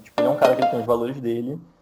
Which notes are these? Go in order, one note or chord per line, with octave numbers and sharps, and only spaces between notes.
D4
D#5
F5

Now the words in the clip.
Tipo, ele é um cara que ele tem os valores dele,